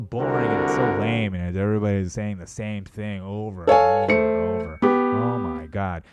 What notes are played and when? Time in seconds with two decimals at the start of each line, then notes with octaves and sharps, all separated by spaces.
0.19 C2 D3 F#4 A#4
3.67 A4 C#5 F5 G#5
4.09 A3 C5 C#7
4.82 B3 G4